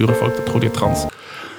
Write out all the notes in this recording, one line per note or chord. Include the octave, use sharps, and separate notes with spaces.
A#3 A4 C5
A#3
D2 D#5 G5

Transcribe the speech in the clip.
lure folk til å tro de er trans.